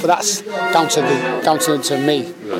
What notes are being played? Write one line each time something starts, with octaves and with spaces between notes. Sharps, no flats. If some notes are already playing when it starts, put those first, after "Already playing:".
F#3 F5 A#5
E3 C4 F#4 B4 C#5 A5